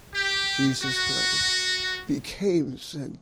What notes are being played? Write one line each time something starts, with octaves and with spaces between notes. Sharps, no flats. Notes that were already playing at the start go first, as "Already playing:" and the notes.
G4
F#4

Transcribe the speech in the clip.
Jesus Christ became sin.